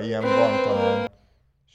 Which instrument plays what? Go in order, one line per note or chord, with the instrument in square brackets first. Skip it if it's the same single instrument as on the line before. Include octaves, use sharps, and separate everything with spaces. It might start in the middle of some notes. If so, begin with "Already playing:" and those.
Already playing: [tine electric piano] A#4
[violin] C4 [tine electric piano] B4
[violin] A#3